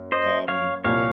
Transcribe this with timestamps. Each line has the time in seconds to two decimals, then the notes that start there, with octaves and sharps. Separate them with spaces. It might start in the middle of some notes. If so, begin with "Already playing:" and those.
Already playing: F#2 A#3
0.12 C5 D#5
0.48 C#5 F5
0.84 C2 A#2 F3 C#5 F5